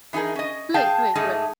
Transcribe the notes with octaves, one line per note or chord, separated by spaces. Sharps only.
E3 D#4 G4 G#4 A#4
C#4 D#5
G#4 F5 G5 A5
G#2 A3 D#4 G#4 D#5